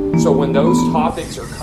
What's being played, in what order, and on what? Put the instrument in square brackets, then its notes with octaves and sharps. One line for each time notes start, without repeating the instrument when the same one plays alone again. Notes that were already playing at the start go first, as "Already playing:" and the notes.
Already playing: [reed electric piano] D4 G4
[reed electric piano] E3 [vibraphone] A#3
[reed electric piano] A3 [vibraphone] A#3
[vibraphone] B3
A#3
[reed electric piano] A#3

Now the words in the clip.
So when those topics or,